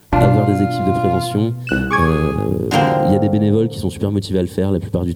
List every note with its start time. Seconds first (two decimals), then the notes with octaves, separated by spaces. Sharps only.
0.13 B2 D4 F4
1.67 C2 F#6 E7
1.91 G#4 C#6 D6 G#6
2.71 D3 G#3 A#3 C4